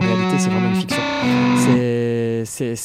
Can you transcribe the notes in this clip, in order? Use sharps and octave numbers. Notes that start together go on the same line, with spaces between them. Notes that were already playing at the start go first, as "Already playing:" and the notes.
F#3
C#4 D5
C2 B3